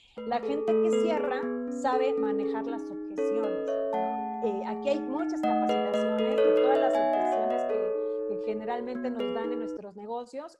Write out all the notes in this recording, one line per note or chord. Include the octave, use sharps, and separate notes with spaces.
A3 B4
G#4 A4
A3 A4
B3 B4
G#4
B3
C#4
A4
C#4
G#4
D#4
D#4
C#4 A4 C#5
A4 B4 D#5
C#4 C#5 E5
A3 F#5 A5
G#4
A3
G#4
D#4
D#4
A3 D#5 F#5
G#4 B4 D#5
A3 B4 D#5
A4 B4
D#5
A4 C#5
D#4
B4 D#5
D#4
C#5 E5
B3 E5 G#5
D#5 F#5
F#4
F#5
C#5 E5
B3
B4 D#5
G#4 A4 C#5
D#4
D#4
A4
F#4
B3
G#4 B4
D#4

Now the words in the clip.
La gente que cierra sabe manejar las objeciones, ¿no? Eh, aquí hay muchas capacitaciones de todas las objeciones que, generalmente nos dan en nuestros negocios.